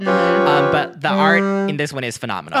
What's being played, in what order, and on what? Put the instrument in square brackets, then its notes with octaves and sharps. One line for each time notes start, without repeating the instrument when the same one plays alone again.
[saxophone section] F3 C#4 F4 G4 B4 C#5
G3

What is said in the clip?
Mhm. Um, but the art in this one is phenomenal.